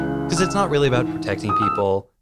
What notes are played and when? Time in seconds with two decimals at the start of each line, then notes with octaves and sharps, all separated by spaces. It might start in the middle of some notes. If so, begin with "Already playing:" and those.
Already playing: C#2 C#3 E3 F#6
0.37 E6
0.93 G#2 E3
1.49 D#6
1.62 E6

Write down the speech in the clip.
because it's not really about protecting people.